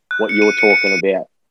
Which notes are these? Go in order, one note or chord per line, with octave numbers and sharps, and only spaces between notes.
F#6
C#7
D#7
C#7
C#7
D#7